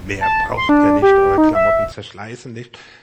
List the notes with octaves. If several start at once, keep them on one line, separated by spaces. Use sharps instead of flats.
A5
C6
D4
G4
D#4
E5